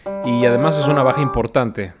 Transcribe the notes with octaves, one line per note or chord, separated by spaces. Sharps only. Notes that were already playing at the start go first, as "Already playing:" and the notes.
G3
B5
G3
G4
C#4
D6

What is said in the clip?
Y además es una baja importante.